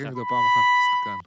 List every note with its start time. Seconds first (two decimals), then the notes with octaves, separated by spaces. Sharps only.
0.18 B5